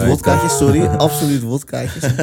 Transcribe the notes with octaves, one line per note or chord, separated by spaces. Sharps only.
A#2 A#4
C#3
D3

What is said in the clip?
Absoluut wodkaatjes, sorry. Absoluut wodkaatjes.